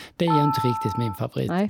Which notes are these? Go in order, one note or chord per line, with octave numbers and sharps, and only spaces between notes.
A5 E6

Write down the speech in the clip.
Det är ju inte riktigt min favorit Nej.